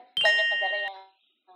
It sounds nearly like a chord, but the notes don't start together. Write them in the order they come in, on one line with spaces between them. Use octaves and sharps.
G7 F7 A#6